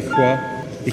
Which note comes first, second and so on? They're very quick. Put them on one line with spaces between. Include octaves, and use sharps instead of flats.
E6 F6 A5 G#6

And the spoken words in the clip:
foi et